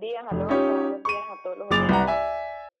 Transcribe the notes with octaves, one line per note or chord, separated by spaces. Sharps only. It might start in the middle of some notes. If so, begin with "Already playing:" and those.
F1
C#4 D#4 F4 G4 C#5
C#6 D#7
F#1 G#4 D6 A6 F7
C2 B4 F#5 A#5
D5 E5 G#5